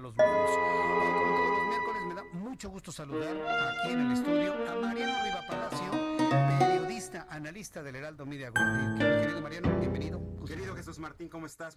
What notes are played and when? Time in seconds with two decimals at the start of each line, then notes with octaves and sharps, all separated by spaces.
0.19 F2 G#4 D#5 B5
3.10 D#3
3.46 F5
3.88 B3
4.23 D4
4.57 A#3
5.01 G5
5.51 E2
5.72 D3
5.92 D#4
6.19 D#4
6.31 C#3
6.60 F#4
8.56 G#1 A2 G#5 G6
9.00 D4 A#4 D5
9.64 A#1 F2 E3 G3